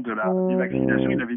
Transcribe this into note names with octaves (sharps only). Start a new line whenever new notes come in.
F#3
C2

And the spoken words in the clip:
de la des vaccinations, il avait